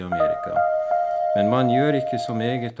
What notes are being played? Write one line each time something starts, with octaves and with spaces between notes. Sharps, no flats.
F5
D#5
F5
F5